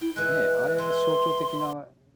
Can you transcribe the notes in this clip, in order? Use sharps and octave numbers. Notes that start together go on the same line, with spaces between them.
E4 G5
A#2 E3 G#3 F#6
E3 C6